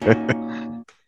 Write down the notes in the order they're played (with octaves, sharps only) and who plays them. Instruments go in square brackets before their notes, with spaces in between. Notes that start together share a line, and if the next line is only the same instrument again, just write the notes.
[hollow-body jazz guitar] A#2 [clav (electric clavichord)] C#4 D#4 F#4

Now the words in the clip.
Okay.